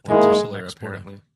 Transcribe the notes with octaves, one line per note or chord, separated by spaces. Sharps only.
D#3 G#3 A#3 E4 G#4